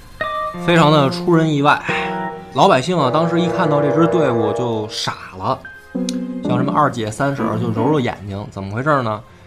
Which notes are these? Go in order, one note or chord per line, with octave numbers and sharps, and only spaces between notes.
D#5 D6
F3
E3 F#3 A#4 G5
A#2 E3
G6
F#3 B3 C4
F3 F#3 G#3 D4
A3 A#3 E4 F4
A2 F3
B3 C#4 D4 A#4